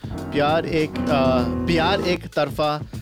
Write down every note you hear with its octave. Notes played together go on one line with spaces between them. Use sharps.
G1 F#2 D#3 F#3
E2 B2 F#3 C4
A1 G2 E3 G3 C4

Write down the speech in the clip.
प्यार एक आ, प्यार एक तरफा